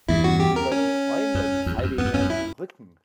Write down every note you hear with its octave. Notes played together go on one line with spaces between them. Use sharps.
E2 G2 E4
F#4
G4
A#4
C#4
F#2
E2
E2
F#2
E2 B3
F#2
E2 C#4
F#2
E4